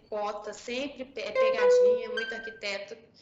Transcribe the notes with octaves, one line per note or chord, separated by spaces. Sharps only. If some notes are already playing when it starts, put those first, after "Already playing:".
C5
B4
G6